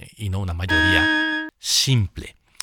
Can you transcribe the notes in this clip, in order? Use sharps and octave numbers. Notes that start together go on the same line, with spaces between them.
D#4 G#6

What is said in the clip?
y no una mayoría simple.